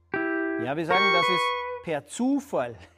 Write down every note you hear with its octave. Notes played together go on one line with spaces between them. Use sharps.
E4 G4
G4 A#4 C#6
B4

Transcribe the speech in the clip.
Ja, wir sagen, das ist per Zufall,